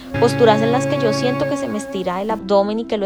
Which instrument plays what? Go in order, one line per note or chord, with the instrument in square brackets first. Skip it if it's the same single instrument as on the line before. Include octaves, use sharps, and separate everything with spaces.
[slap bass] A2 C#3 [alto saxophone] C#4 [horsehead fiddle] C#5